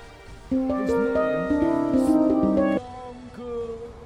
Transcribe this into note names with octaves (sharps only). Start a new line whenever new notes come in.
C4
D5
A#4
D#5
D4
E4
C4
D#4
G4
G3
C#5